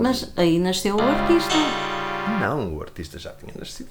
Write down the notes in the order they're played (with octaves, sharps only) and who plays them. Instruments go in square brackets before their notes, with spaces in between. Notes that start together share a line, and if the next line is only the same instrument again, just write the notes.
[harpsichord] C#2 [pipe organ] C#3 G3 F4
[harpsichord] D#4 F#4 A4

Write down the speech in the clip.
Mas aí nasceu o artista. Não, o artista já tinha nascido.